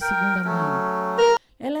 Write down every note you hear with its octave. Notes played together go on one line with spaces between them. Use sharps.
A#4 G5
F#3 A3 C#4
A#4